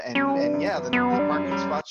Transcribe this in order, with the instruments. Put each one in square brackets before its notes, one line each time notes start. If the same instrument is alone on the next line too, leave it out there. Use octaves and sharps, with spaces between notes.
[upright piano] G3 [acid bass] C#4
[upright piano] E3
[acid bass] D4
[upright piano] F#2
E3
[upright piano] F#2 [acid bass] B3
[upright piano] G3
[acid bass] D4
[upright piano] F#2
[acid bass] C#4
[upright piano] G3